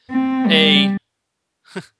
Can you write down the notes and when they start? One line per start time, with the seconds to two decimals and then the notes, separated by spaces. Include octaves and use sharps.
0.11 C4
0.46 G3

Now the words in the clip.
a